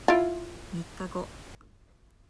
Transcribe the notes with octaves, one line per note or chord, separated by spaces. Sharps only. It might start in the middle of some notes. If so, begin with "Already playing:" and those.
E4 F4